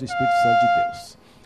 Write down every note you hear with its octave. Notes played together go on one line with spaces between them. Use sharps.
F5